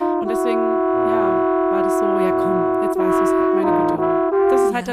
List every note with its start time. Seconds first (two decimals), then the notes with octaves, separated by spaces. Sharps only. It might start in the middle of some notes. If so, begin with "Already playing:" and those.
Already playing: D#4 F4
0.24 E4 F#4
0.92 A#2
2.28 A#2
2.96 E4 F#4
3.64 A2 E3 D#4 F4
3.98 E4 F#4
4.32 F4 G4